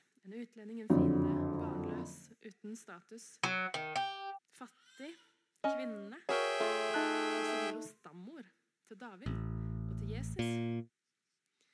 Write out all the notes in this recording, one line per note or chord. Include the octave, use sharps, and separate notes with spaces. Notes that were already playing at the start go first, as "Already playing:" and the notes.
F#1 F2 D3 F#3
F#3
D#3
G4
C#4 D#5
F#4 G#4 A#4 C#5 E5 G5
A3 F4
D#4 A5 F#6
A1
A#2